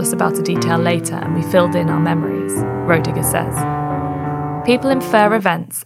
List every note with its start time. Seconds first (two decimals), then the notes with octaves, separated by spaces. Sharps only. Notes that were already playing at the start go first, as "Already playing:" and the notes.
Already playing: G3 A#3
0.22 G3
0.55 A#2
0.89 E3
1.23 G2
1.56 G2
1.89 G2
2.23 G3
2.57 E1
2.90 E1
3.23 D#2
3.57 D3
3.90 F#2
4.24 D3
4.57 D3
4.91 F3
5.24 F3